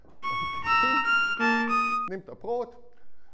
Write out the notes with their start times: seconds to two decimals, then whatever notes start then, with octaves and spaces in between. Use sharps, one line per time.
0.23 C#6
0.64 A#5 E6
1.05 F6
1.39 A#3 A5
1.69 D#6